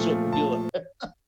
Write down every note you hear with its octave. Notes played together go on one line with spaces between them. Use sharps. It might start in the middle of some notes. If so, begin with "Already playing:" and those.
Already playing: A#2 F3 A3
A5